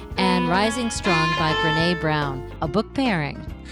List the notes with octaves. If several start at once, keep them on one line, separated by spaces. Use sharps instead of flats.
B3
C#4
F4
A4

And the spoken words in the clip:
and Rising Strong by Brene Brown, a book pairing.